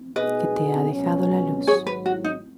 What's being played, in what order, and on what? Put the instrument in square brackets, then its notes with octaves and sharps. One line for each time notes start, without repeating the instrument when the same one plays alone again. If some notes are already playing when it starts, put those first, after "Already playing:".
[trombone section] B2 B3 D#4 G#4 [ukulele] B4 D#5
[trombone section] C#2 B2 F#3 C#4
[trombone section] G#1 G#2 F#3 [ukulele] G#4 C#5
[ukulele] B4
F#4
D#4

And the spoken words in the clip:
que te ha dejado la luz.